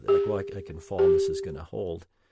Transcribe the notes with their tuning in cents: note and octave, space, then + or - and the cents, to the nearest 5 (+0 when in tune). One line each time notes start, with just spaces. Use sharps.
G4 +30
G4 -5